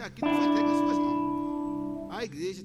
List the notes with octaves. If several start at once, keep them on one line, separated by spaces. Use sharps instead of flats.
D4 E4